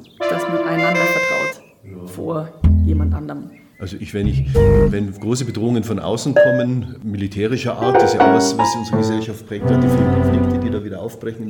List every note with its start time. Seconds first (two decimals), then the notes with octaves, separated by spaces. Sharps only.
0.20 E4 F4 D5
0.78 F5
0.95 C5
2.64 E2 G#3
4.23 C#2 C3
4.55 G1 C#2 A#4
4.87 A3
6.36 D5
7.82 G4
7.94 F4 G#4 A#4 B4 F#5 G5
8.20 G3 C#4 A#4 E5 F#5
8.59 G#5 A#5 B5
8.93 A2
9.59 F#1 F#2 C3 B3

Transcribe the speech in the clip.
dass man einander vertraut ja. vor jemand anderem. Also ich, wenn ich, wenn große Bedrohungen von außen kommen, militärischer Art, das ist ja auch was, was unsere Gesellschaft prägt, gerade die vielen Konflikte, die da wieder aufbrechen in